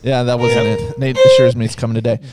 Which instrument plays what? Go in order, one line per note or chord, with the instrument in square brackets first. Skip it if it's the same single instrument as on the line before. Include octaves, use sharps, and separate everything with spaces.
[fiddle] A#4
C5